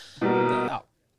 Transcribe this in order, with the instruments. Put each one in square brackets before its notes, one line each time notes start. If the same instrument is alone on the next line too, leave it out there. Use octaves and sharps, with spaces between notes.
[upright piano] B2 G3 A#3